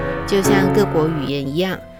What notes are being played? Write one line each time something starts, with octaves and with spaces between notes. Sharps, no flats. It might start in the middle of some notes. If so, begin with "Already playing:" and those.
Already playing: F#1 E2 E3 C#5
C#2 C#3 F#3 A4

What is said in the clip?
就像各国语言一样，